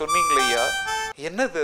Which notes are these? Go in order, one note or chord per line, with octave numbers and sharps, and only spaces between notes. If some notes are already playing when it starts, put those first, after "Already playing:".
D6
G5
G5
A4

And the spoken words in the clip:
சொன்னீங்களையா என்னது